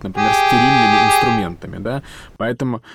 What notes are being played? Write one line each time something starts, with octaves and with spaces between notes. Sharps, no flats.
G4 G#4